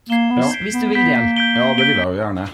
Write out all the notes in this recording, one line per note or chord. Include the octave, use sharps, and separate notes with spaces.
A#3 G#6 C7 E7 G7
B3
G6 B6 D7 G7
B3
B3 G6 B6 D7 G7
A#3
G6 B6 D7 G7
G6 B6 D7 G7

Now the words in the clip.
Hvis, Ja. hvis du vil dele. Ja, det vil jeg jo gjerne.